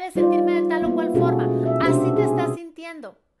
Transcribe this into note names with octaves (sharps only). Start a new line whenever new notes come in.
G3 D#4 F4 C5 D5
A#3 B3 E4
B2 G#3 C#4 F#4 G#4 A4
E5
C3 C#4 D4 F#4 G4 C5
G#4